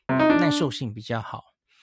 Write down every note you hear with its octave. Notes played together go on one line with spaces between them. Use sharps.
C3
D#4
D4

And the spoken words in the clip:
耐受性比较好。